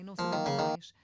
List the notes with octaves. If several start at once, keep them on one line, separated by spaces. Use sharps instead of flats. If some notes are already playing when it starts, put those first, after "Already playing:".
F3 A#3
D#3
C#3
D#3